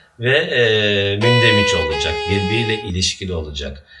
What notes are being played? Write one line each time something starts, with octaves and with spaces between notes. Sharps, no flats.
B4
G#4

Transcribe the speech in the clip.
ve e, mündemiç olacak, birbiriyle ilişkili olacak.